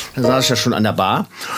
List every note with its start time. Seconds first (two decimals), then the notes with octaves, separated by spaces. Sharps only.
0.24 A#4 D#5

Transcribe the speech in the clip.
Da saß ich ja schon an der Bar.